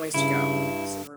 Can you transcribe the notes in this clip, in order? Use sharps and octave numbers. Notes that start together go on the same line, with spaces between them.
G2 C#3 E4